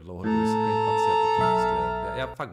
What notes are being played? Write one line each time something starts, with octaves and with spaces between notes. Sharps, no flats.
A2 A4 A#5
B1 E5 F6